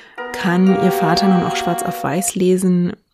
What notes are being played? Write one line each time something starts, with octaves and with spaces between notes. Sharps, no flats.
B3 A#4
A#3 F#4 G4 F5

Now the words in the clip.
kann ihr Vater nun auch schwarz auf weiß lesen,